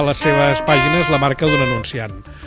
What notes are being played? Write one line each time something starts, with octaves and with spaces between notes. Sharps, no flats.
D#4
F4
C5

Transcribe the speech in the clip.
a les seves pàgines la marca d'un anunciant.